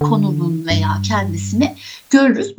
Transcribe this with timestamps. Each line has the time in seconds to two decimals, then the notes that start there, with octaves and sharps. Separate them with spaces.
0.01 D3
0.70 G2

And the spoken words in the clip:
konunun veya kendisini görürüz.